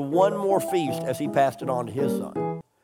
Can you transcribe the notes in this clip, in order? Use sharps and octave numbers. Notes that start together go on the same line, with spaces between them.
E3 A#4
C#5
G#3 E4 E5
G5
E3 E5
G#3 E4
E3
G3 A#3 C#4
E3 G#4